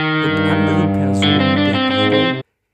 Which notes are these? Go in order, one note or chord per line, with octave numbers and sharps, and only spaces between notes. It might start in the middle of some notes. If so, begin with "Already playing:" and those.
Already playing: D#3
G2
D3
C4
D4
C4
G#2 C4
C4
C3